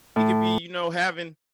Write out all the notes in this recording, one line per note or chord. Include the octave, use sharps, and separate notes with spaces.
A2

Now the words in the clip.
It could be, you know, having a